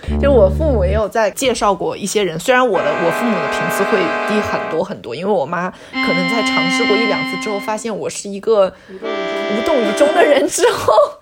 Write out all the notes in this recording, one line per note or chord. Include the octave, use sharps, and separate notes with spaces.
D2
D3 G#3 A3 B3 G4 C5
C4 C6
D4 E4 G4